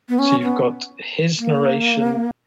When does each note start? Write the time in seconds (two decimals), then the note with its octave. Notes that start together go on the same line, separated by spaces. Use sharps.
0.09 B3
0.19 C#4
0.42 B3
1.38 A#3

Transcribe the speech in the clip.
So you've got his narration